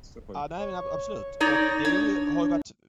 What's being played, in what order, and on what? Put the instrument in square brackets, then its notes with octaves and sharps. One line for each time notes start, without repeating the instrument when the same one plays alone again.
[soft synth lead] C#5
[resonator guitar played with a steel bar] D#4 C#5 D5 [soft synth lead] A#6
[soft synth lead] D4 [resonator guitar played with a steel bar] C#5